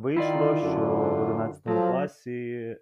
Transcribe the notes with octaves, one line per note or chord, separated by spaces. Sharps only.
D#3 E4 F4 D5
F#2 D3
F3 F#3 A4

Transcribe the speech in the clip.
вийшло, що в 11 класі